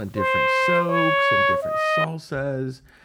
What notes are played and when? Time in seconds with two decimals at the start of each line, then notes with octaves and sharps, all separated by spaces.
0.16 C5
0.89 C#5
1.62 D#5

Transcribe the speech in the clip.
and different soaps and different salsas